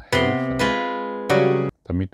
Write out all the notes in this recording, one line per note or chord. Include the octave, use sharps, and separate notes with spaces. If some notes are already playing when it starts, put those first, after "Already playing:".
C3 B3 C6
G#3 F4 B4
C#3 F#3 G3 F#4